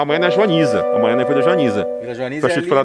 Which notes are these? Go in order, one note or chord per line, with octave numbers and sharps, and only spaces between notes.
B3 B4 C#5 D5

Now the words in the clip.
Amanhã é na Joaniza. Amanhã é na Vila Joaniza. Vila Joaniza é ali na...